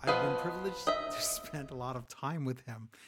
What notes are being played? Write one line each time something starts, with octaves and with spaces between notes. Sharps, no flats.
F3 B3 B4 D#5 F5
D#5 E5